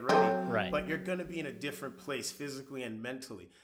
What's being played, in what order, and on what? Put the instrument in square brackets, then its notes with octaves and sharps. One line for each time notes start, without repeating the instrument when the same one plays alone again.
[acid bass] F#3 [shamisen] A3 C4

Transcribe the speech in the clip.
ready. Right. But you're going to be in a different place physically and mentally.